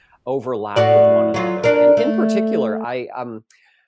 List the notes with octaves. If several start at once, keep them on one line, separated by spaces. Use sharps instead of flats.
A2 F#4 D5
F#3 F4
D4 A#4
A3